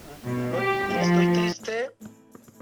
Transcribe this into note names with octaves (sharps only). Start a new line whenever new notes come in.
B2
G4
F3